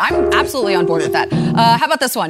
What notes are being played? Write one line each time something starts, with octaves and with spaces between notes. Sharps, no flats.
D2 F4 G4 G#4 D#5
F4 G4
B2 D#3 F3 F#3 A#3